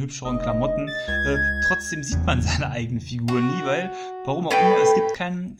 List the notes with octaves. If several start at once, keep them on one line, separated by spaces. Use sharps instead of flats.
F1 D#5
A6
C#2 G#6
F#1 E2 C#3 B3
F#4
A2 B4 G5